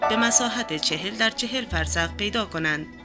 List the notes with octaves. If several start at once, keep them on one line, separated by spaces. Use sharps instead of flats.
D5 E5 F#5 A5 D6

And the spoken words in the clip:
به مساحت چهل در چهل فرسخ پیدا کنند.